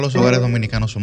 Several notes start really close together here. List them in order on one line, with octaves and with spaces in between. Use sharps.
F#3 B3 G3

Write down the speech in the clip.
los hogares dominicanos son